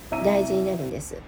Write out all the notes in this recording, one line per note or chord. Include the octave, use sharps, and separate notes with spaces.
C2 E5 A#5 D#7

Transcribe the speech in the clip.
大事になるんです。